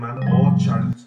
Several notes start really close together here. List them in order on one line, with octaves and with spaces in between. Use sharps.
C3 G3 F3 G#2